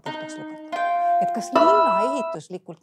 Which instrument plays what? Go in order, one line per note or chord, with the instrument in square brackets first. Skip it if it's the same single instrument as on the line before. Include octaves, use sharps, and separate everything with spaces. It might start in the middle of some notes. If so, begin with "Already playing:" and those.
[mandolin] D#4
F4 G5
[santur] E5 [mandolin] B5 F6